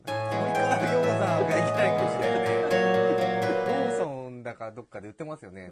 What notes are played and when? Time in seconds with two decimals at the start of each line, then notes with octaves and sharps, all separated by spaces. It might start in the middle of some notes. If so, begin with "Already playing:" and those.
0.07 A2 G#5
0.31 E3 G#3 B3
0.55 A2 G5
0.71 F#5
0.80 E3 G#3 B3
0.87 E5
1.03 A2 E5
1.27 E3 G#3 B3
1.50 A2 D#5
1.74 E3 G#3 B3
1.98 A#2
2.22 F#3 A#3
2.46 A#2
2.70 F#3 A#3 C#5
2.94 A#2
3.18 F#3 A#3
3.42 A#2 B4
3.66 F#3 A#3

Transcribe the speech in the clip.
鶏皮餃子がいけないかもしれないですね。ローソンだかどっかで売ってますよね。